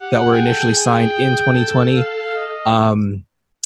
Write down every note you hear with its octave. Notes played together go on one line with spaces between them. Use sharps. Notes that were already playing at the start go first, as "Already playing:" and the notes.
Already playing: G4 F#5
G#4 G5
A4
G#4
G5
A4
F5
D#5